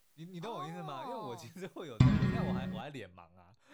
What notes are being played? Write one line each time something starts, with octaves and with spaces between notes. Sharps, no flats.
B2
G#3
D#3
F#3